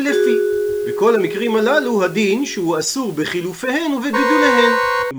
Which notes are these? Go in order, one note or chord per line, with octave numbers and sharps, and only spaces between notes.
F#4 G#4
B4 C5 A#5 C#6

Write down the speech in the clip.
לפי. בכל המקרים הללו, הדין שהוא אסור בחילופיהן ובגידוליהן. הוא